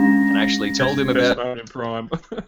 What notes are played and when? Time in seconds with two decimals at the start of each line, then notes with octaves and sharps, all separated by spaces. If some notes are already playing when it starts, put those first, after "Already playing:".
Already playing: G#3 C#4 A#6
0.79 G#6